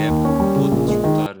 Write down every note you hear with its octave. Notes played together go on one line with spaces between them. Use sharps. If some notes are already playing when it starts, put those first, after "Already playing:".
Already playing: D#3
D#2
C#4
G3
C#3
A#1
G#3
D#3